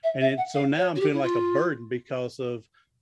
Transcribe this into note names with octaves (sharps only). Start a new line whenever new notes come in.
E5
E5
F#5
F5
C#5
F#4
G4
E4
F4